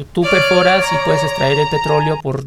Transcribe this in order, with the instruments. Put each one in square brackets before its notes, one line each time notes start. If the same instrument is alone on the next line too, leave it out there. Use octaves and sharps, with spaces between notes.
[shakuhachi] C#5 [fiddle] D5 F6
[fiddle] A#5
[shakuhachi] G#5